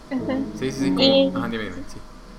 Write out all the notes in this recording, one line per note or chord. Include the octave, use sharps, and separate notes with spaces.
G#2 E3 A3 D#4
C#3 F#3 C#4 E4